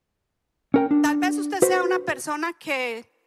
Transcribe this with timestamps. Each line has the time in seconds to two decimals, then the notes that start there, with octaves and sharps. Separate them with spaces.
0.74 C#4 A#4 G5
0.91 D4
1.62 F#4 B4 C5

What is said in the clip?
Tal vez usted sea una persona que,